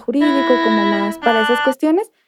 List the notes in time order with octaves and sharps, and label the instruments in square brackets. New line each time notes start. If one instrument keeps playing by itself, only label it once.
[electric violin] B3 A#6 [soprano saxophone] E4
[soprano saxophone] D4 [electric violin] F#6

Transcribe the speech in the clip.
jurídico, como más para esas cuestiones.